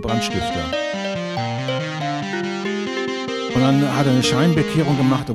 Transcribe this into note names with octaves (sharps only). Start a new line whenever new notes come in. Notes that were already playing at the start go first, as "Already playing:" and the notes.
Already playing: G#4
G#3 F5
A#3
F5
C4
D#4 D5
G3
D5
F3
A#2 G5
C3
C5
D#3
D3 F5
G3
F4
G3
G#3 G4
C4
G4
C4
C4 A#4
A#3
F5
G#3
A#3 D4
A#3 A#4
G#3 G#4
F3
C3 G5
D3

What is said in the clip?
Brandstifter. Und dann hat er eine Scheinbekehrung gemacht, er